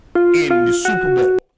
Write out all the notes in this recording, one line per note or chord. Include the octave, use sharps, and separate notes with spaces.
F4
F4
F#4